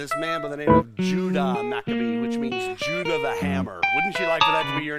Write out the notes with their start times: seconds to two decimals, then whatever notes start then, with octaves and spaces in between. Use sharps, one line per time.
0.11 E5
0.67 D#2 A2 E3 B4 B5
0.99 F#3
1.55 G#4
1.88 A#3
2.52 F#4
2.82 D5
3.05 A#4
3.42 F#2
3.83 G5
4.15 B4 E5
4.41 C#5 A5 A#5 D6 D#6
4.61 C#3 B4 D5